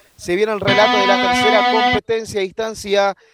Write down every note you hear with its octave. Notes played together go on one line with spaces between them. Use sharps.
B3